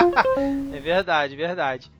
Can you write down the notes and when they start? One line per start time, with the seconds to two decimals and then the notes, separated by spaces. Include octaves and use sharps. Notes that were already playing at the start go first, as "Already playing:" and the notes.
0.01 F4
0.13 C#5
0.25 C5
0.37 C#4